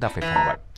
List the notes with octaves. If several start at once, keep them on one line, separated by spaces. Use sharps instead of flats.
E3
A#5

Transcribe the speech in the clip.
ta phải phòng phòng bệnh.